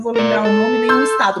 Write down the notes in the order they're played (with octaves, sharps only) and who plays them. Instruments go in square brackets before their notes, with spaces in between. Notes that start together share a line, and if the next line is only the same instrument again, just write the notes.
[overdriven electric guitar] A#4 D5
A4
[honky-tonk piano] C6 E6 G6